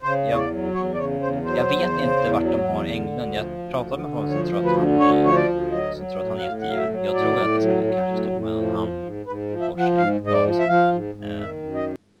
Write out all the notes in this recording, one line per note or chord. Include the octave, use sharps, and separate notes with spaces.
C#3 C5
E2
C#5
D5
F#3
E2 C#5
D5
C#3 C#5
E2 C5
F#3 C5
E2
C#3
E2
F#3
E2
D3
D2
F3
D2
D3
D2
F3 C#5
D2
B4
D3
D2 C#5
F3 C#5
D5
D2
F#3 D#5
F#3
A2
F#5
A2 F5
F#5
F#3 F5
E5
F#3
A2 D5
A2
F#3
F#3
A2
A2
F3
F3
G#2
G#2 B4
F3
E5
F3
F#5
G#2 F5
G#2
D#5
D5
F3
E5
F3 F5
G#2
G#2
D#3 E5
F#2
D#5